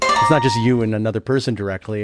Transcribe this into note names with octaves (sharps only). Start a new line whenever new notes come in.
C5
D5
A#5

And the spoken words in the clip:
it's not just you and another person directly.